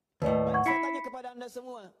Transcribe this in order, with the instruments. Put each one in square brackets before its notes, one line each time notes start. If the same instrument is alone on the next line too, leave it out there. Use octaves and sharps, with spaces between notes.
[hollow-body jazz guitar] D#2 A2 [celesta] B4 D5 D#5
[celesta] F#5 C#6 G#6
[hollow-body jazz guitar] E4 [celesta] B5 B6 C#7